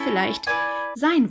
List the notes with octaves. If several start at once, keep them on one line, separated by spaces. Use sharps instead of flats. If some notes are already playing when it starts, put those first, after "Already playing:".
Already playing: C#4 E4 A4
E4 B4 D5 G#5